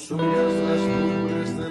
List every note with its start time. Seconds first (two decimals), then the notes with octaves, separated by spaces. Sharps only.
0.19 G3 E4 B4
0.85 D#2 A#2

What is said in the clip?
suyas las cumbres de